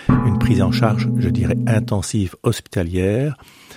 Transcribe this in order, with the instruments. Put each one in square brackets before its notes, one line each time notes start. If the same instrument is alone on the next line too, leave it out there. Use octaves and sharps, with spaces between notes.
[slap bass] B2 G#3 A3 B3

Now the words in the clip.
une prise en charge, je dirais, intensive hospitalière,